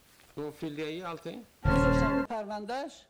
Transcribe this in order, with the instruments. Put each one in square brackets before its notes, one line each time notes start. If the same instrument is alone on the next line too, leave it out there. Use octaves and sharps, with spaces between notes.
[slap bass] D#1 C#3 [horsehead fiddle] C#4 [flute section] C5 A5 F6